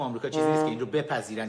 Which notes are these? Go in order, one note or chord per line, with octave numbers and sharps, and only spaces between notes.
D#3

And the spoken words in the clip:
آمریکا چیزی نیست که این رو بپذیرن